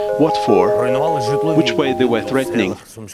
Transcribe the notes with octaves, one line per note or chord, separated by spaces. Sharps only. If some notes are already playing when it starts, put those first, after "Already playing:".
Already playing: G#4 D#5 G#5
C5
G#5
G#4
D#5
C5
G#5
G#4
D#5
F4
G5
D4
C5
F4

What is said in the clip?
What for? Which way they were threatening